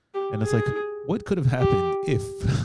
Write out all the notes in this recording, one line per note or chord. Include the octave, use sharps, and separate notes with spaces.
G4
G#4
G4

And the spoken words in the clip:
And it's like what could have happened if